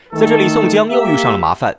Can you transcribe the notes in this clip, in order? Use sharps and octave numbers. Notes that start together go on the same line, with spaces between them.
D#3 A3 A4
A#3 G4 E5